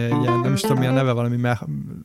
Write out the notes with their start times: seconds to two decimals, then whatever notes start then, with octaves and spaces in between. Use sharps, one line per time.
0.12 D3
0.28 F4
0.45 G3
0.64 A3
0.77 E2
0.90 C4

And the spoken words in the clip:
egy ilyen, nem is tudom milyen neve, valami me,